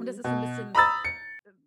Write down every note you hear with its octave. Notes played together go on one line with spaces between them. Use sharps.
B2
A#5 B5 D#6 E6 A6
C#7